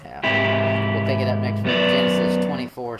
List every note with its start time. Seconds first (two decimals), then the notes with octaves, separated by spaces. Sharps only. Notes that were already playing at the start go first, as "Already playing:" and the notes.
0.23 G#2 C3 E4 G4
1.64 F#2 B3 D5